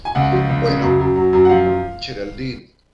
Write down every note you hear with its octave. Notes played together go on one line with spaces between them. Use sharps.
G#5
C#2 F#5
F3
C#2
C#3
F#2
F#2
F#3
F#2
F#5
F3 F5
F3